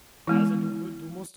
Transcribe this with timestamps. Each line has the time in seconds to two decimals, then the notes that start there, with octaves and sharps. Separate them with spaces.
0.27 E3 G#3 B3 E4